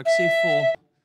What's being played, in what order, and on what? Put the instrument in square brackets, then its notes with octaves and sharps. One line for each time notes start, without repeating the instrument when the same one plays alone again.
[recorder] E5